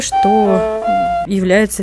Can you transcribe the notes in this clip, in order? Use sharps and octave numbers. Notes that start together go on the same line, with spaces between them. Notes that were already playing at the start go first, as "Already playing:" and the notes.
G5
A3
F5